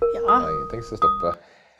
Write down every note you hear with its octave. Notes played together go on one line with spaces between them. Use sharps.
A#4
D#6
D#6